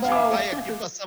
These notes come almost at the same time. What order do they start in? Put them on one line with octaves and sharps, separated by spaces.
F5 G#5 D6 E5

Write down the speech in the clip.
bom. vai aqui para